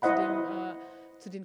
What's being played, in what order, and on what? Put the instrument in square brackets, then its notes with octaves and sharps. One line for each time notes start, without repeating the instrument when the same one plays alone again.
[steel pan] E4 C5 D#5 F#5 B5